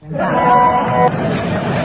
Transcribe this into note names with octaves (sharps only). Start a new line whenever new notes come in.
B4 F#5 B5
B4 D#5 F#5 B5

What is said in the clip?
啊，